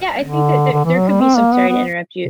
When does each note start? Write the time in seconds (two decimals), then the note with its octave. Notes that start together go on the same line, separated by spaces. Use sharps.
0.25 D3
0.73 D3
0.85 E3
0.97 F#3
1.09 G3
1.21 C4
1.37 A#3
1.53 B3
1.69 B3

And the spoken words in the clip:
yeah, I think that there, there could be some. Sorry to interrupt you.